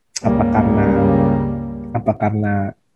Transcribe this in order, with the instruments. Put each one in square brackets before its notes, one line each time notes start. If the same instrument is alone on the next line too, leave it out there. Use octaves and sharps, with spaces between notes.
[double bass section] C#2 G2 C#3 G3 A#3